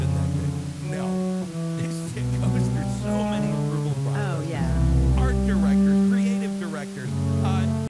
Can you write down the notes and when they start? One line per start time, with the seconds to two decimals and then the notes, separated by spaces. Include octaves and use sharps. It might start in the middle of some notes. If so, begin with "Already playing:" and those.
Already playing: F2 C#3
0.25 D3
0.85 F#3
1.47 E3
2.09 C2 B2
2.40 F#3
2.71 G3
3.01 G#3
3.33 D3
3.94 C#3
4.56 C2 B2 E3
5.18 G3
7.03 F#2 C#3 A3